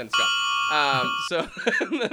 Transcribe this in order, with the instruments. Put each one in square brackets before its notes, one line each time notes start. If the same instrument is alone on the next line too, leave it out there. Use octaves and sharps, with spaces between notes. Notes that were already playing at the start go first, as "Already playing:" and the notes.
[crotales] C#6 D6 F6 D#7 F#7